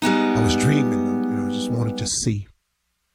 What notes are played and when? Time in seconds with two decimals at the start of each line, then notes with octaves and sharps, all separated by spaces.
0.02 G3 G#3 B3 D#4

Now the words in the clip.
I was dreaming though, you know, I just wanted to see.